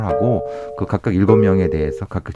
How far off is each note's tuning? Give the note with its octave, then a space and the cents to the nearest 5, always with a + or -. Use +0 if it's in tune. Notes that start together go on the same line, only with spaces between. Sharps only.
A4 +0 D5 -35 F5 +0
G4 +15 A#4 -5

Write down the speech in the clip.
하고 그 각각 일곱 명에 대해서 각각